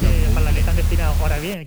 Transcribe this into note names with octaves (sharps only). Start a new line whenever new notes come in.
D1 E2